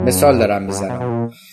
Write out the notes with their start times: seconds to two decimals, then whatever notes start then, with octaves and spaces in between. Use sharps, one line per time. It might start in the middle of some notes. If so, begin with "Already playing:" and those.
Already playing: F#2
0.68 G2
0.89 B2
1.00 B2
1.09 A#2